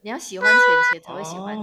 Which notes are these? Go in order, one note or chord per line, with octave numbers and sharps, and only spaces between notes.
B4